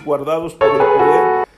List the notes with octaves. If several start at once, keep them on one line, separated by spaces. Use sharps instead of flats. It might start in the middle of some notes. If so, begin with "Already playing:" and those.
A4 C#5
G#4 B4
F#4 A4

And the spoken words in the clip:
guardados por el poder